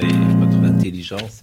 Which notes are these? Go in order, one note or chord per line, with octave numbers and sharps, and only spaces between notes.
A#2 F3 G#3 C4